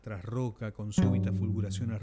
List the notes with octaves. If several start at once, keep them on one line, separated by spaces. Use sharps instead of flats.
G2 F#3